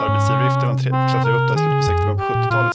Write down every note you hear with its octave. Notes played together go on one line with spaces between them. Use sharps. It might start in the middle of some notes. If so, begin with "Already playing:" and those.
Already playing: C#4
G#2
C3
C4
A#4
D#3 G#4
C#3
F2
G2
G4
A#2
A#2 F4